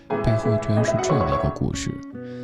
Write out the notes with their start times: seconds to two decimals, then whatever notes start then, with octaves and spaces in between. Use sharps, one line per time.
0.10 A2 E3 G#3 G#4 G#5
0.27 E4 E5
0.43 A2 E3 G#3
0.77 A2 E3 G#3 D#5
0.88 E4 E5
0.98 F#4 F#5
1.09 A2 E3 G#3 C#5 C#6
1.21 C#5 C#6
1.32 C#5 C#6